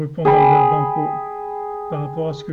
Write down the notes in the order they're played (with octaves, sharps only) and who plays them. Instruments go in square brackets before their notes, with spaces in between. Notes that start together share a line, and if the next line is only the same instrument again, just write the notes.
[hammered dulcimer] G#4 G5 B5